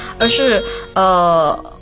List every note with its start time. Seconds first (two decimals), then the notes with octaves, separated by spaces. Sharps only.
0.21 A#4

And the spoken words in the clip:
而是呃